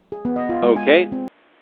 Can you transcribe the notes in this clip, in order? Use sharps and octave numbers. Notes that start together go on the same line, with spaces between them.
G#4
B3
D#5
F4
G#3
G#5
G#4
C4